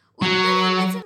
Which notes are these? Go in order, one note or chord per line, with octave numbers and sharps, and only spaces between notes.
F#3